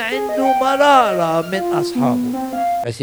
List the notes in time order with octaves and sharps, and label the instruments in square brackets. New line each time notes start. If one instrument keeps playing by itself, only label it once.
[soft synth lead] G#4
D#5
G5
D#5
F6
F4
B3
C4
F5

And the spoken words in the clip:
عنده مرارة من أصحابه. بس